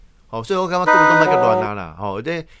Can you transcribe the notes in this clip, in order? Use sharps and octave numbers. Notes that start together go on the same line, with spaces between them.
D#4 B4
F#3